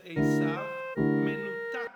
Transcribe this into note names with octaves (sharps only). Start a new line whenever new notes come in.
D3 A3 E4 G4 A#4
C5
D3 A3 E4 G4 A#4